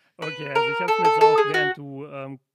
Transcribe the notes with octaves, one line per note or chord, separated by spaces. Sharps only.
B4
A#4
A4
A4
A4
G#4
F#4